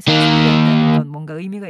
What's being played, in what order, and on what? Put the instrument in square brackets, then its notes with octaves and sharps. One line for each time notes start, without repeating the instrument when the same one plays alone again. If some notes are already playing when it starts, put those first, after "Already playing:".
[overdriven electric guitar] D#3 A#3